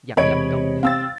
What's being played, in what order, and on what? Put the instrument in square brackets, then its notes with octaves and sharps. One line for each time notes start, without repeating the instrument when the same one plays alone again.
[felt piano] E1 C#5 D#5 [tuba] C3 [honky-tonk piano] B5 G#6 D7
[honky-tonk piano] C4 E6 A6 [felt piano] F5